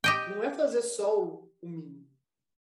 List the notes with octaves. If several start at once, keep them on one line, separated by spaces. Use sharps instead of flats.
G4 D#5 G5